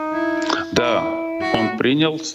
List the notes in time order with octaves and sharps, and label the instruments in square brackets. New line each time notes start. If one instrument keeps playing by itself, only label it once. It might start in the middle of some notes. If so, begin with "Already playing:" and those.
Already playing: [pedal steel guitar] D#4
[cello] E4
[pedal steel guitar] E4
[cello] F#4